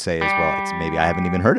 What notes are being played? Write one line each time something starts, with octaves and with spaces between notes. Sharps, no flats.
G3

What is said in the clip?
say is, well, it's maybe I haven't even heard